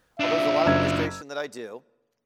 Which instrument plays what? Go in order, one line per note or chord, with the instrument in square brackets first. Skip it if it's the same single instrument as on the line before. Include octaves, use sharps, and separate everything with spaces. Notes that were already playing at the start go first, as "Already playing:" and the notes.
[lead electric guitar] D4 F4 [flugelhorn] E5
[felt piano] F#1 E6 G#6